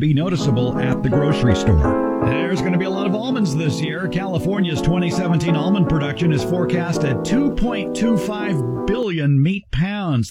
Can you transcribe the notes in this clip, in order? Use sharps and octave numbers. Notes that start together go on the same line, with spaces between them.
C3
E3 G#3 B3
C3
E3 G#3 B3
G#3
C#4 F#4 A#4 C#5
G#3
C#4 F#4 A#4 C#5
A3
C4 E4 G#4 C5
A3
C4 E4 G#4 C5
G3
C4 F4 A4 C5
G3
C4 F4 A4 C5
C3
E3 A3
C3
E3 A3
F#3
B3 D4
F#3
B3 D4
F3
A3 C#4 F4
F3
A3 C#4 F4
F3
A3 C#4
F3
A3 C#4
A2
F#3 B3
A2
F#3 B3
E3
A3 D4 F#4 A#4
E3
A3 D4 F#4 A#4
B3
D#4 G4 B4 D5
B3
D#4 G4 B4 D5
F#3
B3 E4 G4
F#3
B3 E4 G4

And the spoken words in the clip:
be noticeable at the grocery store. There's going to be a lot of almonds this year. California's 2017 almond production is forecast at 2.25 billion meat pounds.